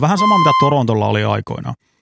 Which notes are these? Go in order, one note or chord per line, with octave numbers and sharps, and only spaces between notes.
C6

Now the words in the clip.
Vähän sama, mitä Torontolla oli aikoinaan.